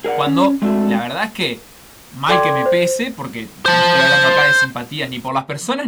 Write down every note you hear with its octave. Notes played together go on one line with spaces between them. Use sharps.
G#4 A#4 D5 F#5
C#4
G#3 A3 C4 D4 F#4 E5
A4 D5 G5 C6 D6 G#6
C5
C5 A5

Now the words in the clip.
Cuando la verdad es que, mal que me pese, porque no estoy hablando acá de simpatías ni por las personas